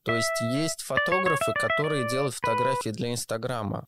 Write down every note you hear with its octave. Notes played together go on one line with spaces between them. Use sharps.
E5
D5
C#5
C#5
E5
D5
E5
D5
B4